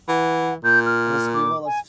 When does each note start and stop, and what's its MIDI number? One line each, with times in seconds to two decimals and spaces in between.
0.08 0.56 52
0.08 0.54 78
0.64 1.55 46
0.64 0.80 91
0.86 1.28 89
1.33 1.56 86
1.66 1.79 80